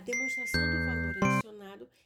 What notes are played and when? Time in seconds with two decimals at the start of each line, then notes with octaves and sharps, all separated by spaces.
0.13 C7
0.54 E2 G6
1.22 C3 G3 C6 D7